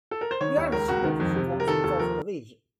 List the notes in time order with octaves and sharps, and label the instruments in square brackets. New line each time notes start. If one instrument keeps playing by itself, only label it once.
[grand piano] A4
A#4
C5
D#3 C#5
D#2
C#2 A#4
C#2 F#4
D#3
F2
C3
C3
A#4
D#3 A4
D#2 A4
F3 A#4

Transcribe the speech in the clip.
第二个指标就是光束照射的位置。